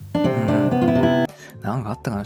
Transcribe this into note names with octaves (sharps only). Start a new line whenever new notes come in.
D4
C3 C4
C3 D4
B3
F4
E4
C3
E4